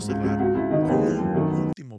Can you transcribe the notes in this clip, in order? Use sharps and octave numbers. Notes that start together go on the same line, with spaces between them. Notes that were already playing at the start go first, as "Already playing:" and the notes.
Already playing: G#2
C#2
C#2
C#2 F#4
C#2 E4
D#3 D#4
B3
D#2
G#3
E3
F#2
D#3 A3
B3